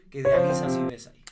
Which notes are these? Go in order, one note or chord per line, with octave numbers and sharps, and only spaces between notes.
C#5
F3 C5
C4
C3